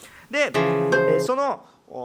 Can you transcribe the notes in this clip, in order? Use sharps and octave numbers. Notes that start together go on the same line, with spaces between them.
C#3 E3 F3
C5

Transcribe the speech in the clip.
でその